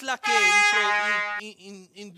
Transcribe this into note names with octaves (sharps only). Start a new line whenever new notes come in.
G#4
G#3